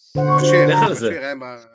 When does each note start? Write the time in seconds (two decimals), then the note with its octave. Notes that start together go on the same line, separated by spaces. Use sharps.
0.15 D3 C5 F#5
0.29 C#6
0.41 D4 F4 F#4 C5
0.72 A#5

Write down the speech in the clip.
אני משאיר, לך על אני זה.